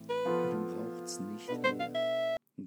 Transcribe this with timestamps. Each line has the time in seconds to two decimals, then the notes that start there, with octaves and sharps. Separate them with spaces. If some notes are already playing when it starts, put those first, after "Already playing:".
Already playing: A2 E3 C4
0.09 B4
0.25 F3 B3 F4 A4
1.48 B2 B3 D4 A4 B4
1.64 C5
1.80 F5
1.95 E5